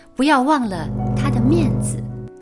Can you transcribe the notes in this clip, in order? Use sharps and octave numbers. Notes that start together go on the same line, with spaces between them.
G#1 B2